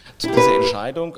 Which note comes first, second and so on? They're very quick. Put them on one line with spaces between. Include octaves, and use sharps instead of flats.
E4 G4 A#3 B4